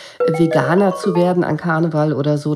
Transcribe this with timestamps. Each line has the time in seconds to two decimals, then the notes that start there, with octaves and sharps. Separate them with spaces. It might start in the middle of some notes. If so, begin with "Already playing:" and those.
0.20 B4
0.34 G5
0.51 D#5
0.64 C#5
0.78 B5
0.91 C#6
1.04 A4
1.15 A5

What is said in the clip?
Veganer zu werden an Karneval oder so.